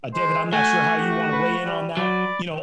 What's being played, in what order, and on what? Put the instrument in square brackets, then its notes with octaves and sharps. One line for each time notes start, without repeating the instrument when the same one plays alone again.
[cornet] G#3 [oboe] C5
[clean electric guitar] A3 [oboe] F#4 [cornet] G#5
[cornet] G4
B4
G3
[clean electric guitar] F#3 [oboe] D5 [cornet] B5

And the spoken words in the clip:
Uh, David, I'm not sure how you want to weigh in on that you know,